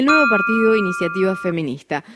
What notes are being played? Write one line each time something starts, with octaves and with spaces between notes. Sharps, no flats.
D6 F6 D#7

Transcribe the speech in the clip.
el nuevo partido Iniciativa Feminista.